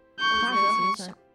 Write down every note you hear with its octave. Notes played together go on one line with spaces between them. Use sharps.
C#6 G6
C#6